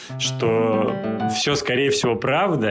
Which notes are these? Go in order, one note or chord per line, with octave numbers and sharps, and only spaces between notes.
C3
C3
E3
B3
G3
G3
A2
A2 F#5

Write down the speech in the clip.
что все, скорее всего, правда.